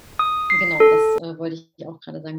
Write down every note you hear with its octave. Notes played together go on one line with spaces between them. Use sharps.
D#6
C7
A4